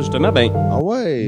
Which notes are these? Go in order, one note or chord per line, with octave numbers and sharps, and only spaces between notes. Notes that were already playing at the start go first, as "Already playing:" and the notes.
Already playing: G2 D#3 G3 A4
G2 A#4
D#3 G3 F5